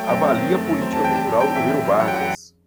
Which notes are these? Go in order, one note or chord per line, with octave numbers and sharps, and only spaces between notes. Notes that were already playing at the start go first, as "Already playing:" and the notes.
Already playing: F#3 A3 G5
F#2
C4
D#3
A3
F#2
C4
E3 A5
G5
G3 A5
F#2
C4 G5
E3 E5
G3
F#2
F#2 F#5
G5
E3 F#5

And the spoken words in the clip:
Avalia a política cultural do governo Vargas.